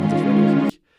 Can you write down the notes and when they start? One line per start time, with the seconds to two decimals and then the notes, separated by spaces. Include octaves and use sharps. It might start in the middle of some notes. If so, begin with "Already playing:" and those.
Already playing: D#3 G#3 C#4 F4